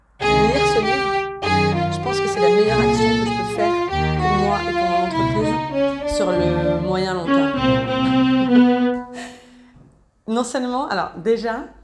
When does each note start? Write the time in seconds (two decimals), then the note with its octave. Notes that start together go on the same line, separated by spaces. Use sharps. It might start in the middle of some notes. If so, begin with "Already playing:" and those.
0.22 C#2 C3 D#3 G#4
0.53 G#4
0.84 G4
1.44 F#2 D#3 G#4
1.75 F4
2.06 G4
2.37 G#4
2.67 C2 A#2 G#4
2.98 A4
3.29 G#4
3.59 F4
3.90 D#2 D#3 G4
4.21 F#4
4.51 F4
5.12 C#2 B2 E4
5.42 D#4
5.73 C#4
6.05 D4
6.35 D#2 D3
7.26 C#4
7.57 C2 A#2 C4
7.88 C4
8.50 B3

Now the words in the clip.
lire ce livre, je pense que c'est la meilleure action que je peux faire pour moi et pour mon entreprise sur le moyen long terme. non seulement, alors déjà,